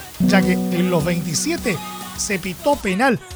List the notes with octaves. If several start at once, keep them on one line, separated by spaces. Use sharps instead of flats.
F#3 B3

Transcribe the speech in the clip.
ya que en los 27 se pitó penal